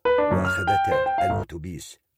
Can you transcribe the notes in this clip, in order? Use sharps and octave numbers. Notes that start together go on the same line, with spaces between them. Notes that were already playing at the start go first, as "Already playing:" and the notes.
B4
D4
F#2
F6
G5
C5
G5
F5
G1